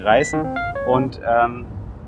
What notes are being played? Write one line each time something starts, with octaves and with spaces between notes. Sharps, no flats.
B6
D#3
C4
F5
C#5
C#4